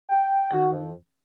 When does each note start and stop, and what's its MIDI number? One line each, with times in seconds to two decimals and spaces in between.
0.10 0.50 79
0.53 0.69 66
0.73 0.92 41